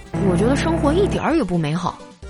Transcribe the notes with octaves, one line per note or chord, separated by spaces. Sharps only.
C2 A2 E3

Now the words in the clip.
我觉得生活一点儿也不美好。”